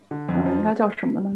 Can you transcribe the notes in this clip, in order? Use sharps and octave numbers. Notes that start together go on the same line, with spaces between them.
D3
F2
F3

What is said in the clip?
嗯，应该叫什么呢？